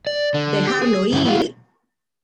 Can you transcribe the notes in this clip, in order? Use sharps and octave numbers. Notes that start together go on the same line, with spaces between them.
D5
D3
G4
G#4
G2 D3 E4
E4 F#4 C#5 F5